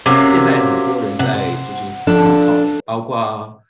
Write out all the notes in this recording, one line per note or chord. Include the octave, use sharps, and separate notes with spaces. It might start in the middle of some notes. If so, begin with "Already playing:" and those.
C3 F#3 A#3 C#4 F4
C3 F#5
C5
F3 D4 A4